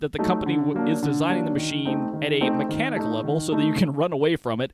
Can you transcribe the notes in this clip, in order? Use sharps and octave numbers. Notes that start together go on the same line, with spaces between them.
F#3 A3 D#4
D3
F#3 A#3 D4
D3
F#3 A#3 D4
D#3
A3 C4 D#4
D#3
A3 C4 D#4
D#3
A3 D#4
D#3
A3 D#4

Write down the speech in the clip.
that the company w- is designing the machine at a mechanical level so that you can run away from it